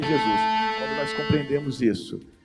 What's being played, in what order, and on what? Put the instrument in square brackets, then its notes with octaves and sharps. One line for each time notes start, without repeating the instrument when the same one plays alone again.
[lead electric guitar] A3 A4